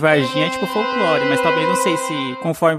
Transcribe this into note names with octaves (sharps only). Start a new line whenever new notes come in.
C4 C5
B4